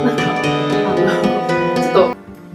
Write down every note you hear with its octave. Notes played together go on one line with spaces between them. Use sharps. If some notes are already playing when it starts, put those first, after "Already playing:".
Already playing: D3 G#4
G#3 B3 D5
D5
D3 D#5
G#3 B3
F3
B3
F3 B4
B3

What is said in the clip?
なんか、あの、ちょっと